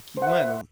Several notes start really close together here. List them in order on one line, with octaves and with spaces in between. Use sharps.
C5 F#5 E5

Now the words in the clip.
que, mano,